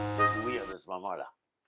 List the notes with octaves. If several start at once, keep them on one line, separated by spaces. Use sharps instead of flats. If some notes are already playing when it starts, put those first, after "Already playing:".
Already playing: G#2
D#5